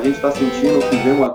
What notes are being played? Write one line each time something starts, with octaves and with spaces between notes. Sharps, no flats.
A3
B3 C4 G4
D#4 B4 C5
F2 B2 F#4 G4 D#5
C3 F3 F4 F#5